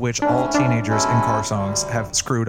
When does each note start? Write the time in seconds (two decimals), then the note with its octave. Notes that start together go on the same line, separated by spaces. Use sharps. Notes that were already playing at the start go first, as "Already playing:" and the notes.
0.22 G#2 E3 A3 C#4 D4
0.54 D4
0.87 B2 G#3 C#4 E4 A4
1.52 D2 D3 G3